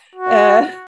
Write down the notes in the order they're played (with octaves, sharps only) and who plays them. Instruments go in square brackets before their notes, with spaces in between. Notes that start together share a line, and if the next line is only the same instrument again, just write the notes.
[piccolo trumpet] F#4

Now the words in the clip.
Eh,